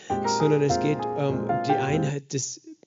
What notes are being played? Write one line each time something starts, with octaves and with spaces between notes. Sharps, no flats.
A#2 G#3 C4 G4 G5
A#4 A#5
G#4 G#5
A#2 G#3 C4 F4 F5
G#4 G#5
A#2 G#3 C4
F4 F5
G4 G5
A#2 G#3 C4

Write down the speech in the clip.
sondern es geht um die Einheit des